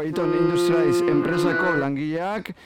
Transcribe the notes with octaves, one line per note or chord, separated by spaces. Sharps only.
F3
D3
E3
F3
D3
E3
E3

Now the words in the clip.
Iton Industries enpresako langileak